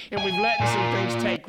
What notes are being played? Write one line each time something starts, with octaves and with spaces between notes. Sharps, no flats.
G#5
A#2